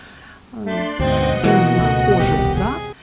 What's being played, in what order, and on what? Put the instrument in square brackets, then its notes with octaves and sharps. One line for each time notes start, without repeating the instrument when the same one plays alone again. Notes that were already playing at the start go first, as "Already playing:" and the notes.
[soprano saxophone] A3 [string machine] D4 D5 C6
[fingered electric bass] D2 G#2 [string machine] B2 D#5 F#5 [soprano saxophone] C4
[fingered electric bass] E3 A3 A#3 [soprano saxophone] F#4
[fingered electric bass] C#2 A3
[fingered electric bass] D#1 C2 [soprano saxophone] G4
[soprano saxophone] G#4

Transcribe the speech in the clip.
Э, я не знаю, кожей, да.